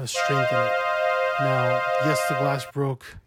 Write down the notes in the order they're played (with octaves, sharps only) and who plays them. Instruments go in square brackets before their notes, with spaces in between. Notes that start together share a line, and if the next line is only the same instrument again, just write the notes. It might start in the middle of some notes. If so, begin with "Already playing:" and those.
[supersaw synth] C5 D#5 F5